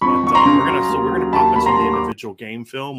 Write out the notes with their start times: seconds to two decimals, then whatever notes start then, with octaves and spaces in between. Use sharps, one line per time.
0.01 F2 B5 C#6
0.23 F2 C#6
0.34 A#5 C6
0.45 C#3
0.68 F#3
0.89 D#2
1.12 F#3
1.33 D#2 A5 B5
1.55 D#2 B5
1.66 A#5 C6
1.77 D#2
1.93 D6